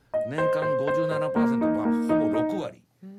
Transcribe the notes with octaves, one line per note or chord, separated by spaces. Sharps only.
D#5
C5
C5
C5
C5
A#3
D#4
A#3
D#4
D#4